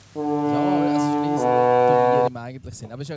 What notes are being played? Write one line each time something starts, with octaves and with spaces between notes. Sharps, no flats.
D3
B2